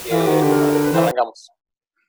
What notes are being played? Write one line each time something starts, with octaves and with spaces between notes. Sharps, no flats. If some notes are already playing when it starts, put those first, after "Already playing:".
E3 F4
G4
D#3 F#4
D3 G4
A#4
A4
A#4
B4
E3 C5